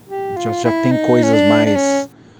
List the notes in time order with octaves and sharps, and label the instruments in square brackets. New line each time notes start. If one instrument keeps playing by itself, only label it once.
[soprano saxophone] G4
F4
E4
D#4
C#4
D4
D4
C#4